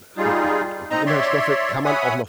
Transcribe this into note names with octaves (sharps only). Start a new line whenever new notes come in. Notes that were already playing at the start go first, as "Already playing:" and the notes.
G3 D#4 F4 G#4
C4 D#4 D#5 A#5
C#5 D5 E5 C6
C#5 E5 F#5 G#5 B5 D#6